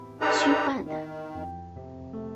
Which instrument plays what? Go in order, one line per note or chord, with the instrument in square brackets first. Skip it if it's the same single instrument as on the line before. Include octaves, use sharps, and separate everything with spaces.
[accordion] D4 D#4 G4 A4 B4 A#5
D#3